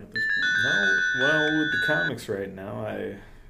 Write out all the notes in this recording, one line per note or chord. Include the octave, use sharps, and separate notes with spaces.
A6
G#6
F#6
G6
F#6
G6
F#6
G6
F#6
F#6
G#6